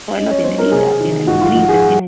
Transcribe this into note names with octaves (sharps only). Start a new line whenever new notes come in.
C#4 D#5
C#5
F#3 C5
A#4
C3 G#4
D#3
G#2 F#4
F4
F3 F#4
G#4